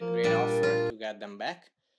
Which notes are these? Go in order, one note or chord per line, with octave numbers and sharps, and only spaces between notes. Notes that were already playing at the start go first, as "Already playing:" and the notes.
Already playing: F3 A#3
A#2 G3 D4
F4